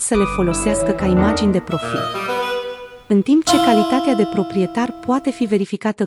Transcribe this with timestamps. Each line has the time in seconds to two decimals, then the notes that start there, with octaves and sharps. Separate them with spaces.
0.14 G1 B4 D6 D#6
0.48 E4 E6
0.66 C#5 E5
0.80 E3
1.00 D#2 C4 D4
1.17 E2 A#3 D4 D#4 A4 A#4 D#5
1.71 E5
1.82 A#2
1.96 D#5
2.14 G3
2.28 B3
2.43 B4
3.47 E4 F4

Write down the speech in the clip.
să le folosească ca imagini de profil. În timp ce calitatea de proprietar poate fi verificată